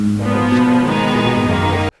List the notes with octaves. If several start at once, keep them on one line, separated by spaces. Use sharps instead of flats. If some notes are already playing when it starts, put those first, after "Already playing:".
Already playing: G#2
A#2 F3 B3
B2
D#3 G#3 B3 D#4
A#2
B2
G#2
F#2 D#3 A#3 D#4